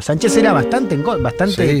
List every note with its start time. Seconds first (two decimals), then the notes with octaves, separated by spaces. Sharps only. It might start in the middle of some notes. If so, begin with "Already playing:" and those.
0.19 G3 A#3 C#4 A#4
0.80 A#4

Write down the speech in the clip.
Sánchez era bastante, bastante Sí.